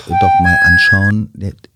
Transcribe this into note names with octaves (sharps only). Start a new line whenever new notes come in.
G5
G#6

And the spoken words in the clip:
doch mal anschauen.